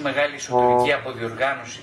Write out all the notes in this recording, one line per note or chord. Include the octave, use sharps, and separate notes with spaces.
B2